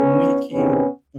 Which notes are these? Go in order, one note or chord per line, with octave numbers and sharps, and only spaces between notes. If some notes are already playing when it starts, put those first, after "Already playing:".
Already playing: B3 C#4
E2 C3 D#3 B3 C#4